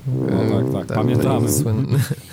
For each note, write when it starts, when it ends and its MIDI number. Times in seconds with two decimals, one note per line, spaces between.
0.13 0.82 36
0.96 1.62 38